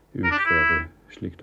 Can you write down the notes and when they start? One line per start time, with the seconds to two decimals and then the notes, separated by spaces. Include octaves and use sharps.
0.24 A#4
0.31 D4
0.38 G4
0.46 E4